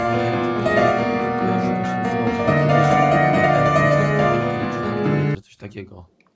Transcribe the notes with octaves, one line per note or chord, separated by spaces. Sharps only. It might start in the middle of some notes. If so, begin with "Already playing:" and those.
Already playing: A#2 D5 F5
B3
A#2
G#3
D#5
B2 D5 F5
A#3
B2
F#3
B2
B2
A#3
A#3
D5
D3 D#5
B3 D5 F5
F#5
D3 D5 F5
F5
F3 D#5 F#5
D3 D#5 F#5
D5 F5
B3 D5
D5
D3 D#5
D5
G#3
D#5
A#2 D5 F5
B3
A#2
G#3
D3